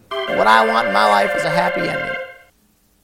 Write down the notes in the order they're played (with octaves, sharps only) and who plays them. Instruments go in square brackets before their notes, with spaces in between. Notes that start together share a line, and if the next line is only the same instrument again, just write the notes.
[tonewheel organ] G4 C6 [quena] E5
[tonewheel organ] C5 F5 [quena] D5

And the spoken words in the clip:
What I want in my life is a happy ending.